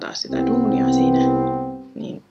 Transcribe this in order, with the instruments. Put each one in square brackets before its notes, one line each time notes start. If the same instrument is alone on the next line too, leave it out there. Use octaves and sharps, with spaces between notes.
[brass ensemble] C2 B3 C4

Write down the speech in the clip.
taas sitä duunia siinä, niin